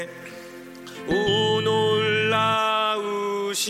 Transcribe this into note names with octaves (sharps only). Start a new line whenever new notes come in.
F#3 B3 A6
A2 D#3 F3 F#7 G7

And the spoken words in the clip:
오 놀라우신